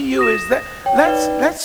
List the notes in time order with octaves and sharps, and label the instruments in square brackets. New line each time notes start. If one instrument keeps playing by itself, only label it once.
[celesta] D#6 A#6 E7
[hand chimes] C#5 [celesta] G5
[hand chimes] D#4 B4 D5